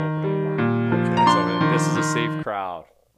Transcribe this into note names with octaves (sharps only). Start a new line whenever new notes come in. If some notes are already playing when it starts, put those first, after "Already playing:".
Already playing: D#3
G3
A#2
F3
A#5
D4 C6
D#3
D#3